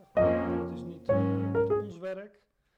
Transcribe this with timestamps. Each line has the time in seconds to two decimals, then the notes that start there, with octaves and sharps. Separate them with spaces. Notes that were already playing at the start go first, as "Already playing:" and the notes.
0.17 F2 F3 A#3 C#4 D#5
1.09 G#2 F#3 C#4 C#5
1.55 A#4
1.70 G#4